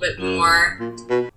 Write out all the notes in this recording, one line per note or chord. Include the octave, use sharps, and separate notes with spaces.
F#2
A#2
B2